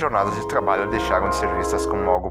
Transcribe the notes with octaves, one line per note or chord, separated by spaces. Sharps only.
C#3 E3 G3 C6
A#5
G#5
G5
C5
A#4
F4
G4
C#3 E3 G#3 F4
F4
E4
F4
G#4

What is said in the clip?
jornadas de trabalho deixaram de ser vistas como algo